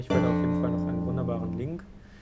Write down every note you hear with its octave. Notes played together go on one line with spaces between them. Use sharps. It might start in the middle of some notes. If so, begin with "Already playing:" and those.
F2 D4 D5